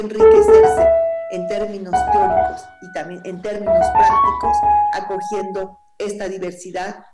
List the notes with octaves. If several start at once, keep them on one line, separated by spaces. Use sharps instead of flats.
A4
G#4
A4
F#5
E5
F#5
G#5
F#5
E5
F#5
E5
F#5
A5
C#6
B5
G#5
G#5